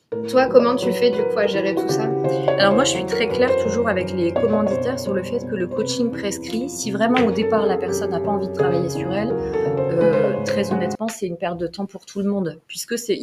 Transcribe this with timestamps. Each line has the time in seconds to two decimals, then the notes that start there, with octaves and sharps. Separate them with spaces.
0.12 A2 A#4
0.35 B4
0.48 F#3
0.59 C#5
0.82 F#3 B4
1.13 B4
1.19 F#3 A#4
1.44 A#4
1.53 E3 B4
1.77 F#4
1.89 C#3 G4
2.24 C#3 C5
2.48 C#5
2.60 E2
2.71 C5
2.95 F#3
3.12 A#4
3.29 F#2 B4
3.48 C5
3.65 F#2
4.00 F#2
4.36 B2 C#5
4.53 C#5
4.67 C#5
4.71 B2 C5
5.06 G3 C5
5.42 B2
5.71 C5
5.77 C3 B4
6.12 E2
6.48 F3
6.83 C3
7.10 A4
7.18 F#2 A#4
7.42 A4
7.53 F#2 A4
7.65 G#4
7.88 F#2 G4
8.24 F#2
8.59 C#3 G#4
8.95 E2
9.30 F#3 A#4
9.53 A4
9.65 C#3
9.77 C5
10.01 G#3 B4
10.13 C5
10.24 C#5
10.36 G#2
10.47 C5
10.71 G#3 F#4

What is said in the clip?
Toi, comment tu Oui. fais du coup à gérer tout ça? Alors moi, je suis très claire toujours avec les commanditaires sur le fait que le coaching prescrit, si vraiment au départ la personne n'a pas envie de travailler sur elle, euh, très honnêtement, c'est une perte de temps pour tout le monde, puisque c'est, il